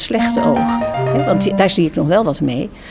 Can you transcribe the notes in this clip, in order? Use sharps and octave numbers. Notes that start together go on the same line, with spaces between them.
A#3 F5
A#3
A#5
A#3
G5
A#5
D#5
C3 F5
D#5
F5
G3
G3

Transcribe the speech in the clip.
slechte oog. want daar zie ik nog wel wat mee.